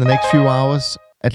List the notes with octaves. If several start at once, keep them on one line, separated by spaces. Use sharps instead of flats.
D#5
G#5
D#5
C5
D#5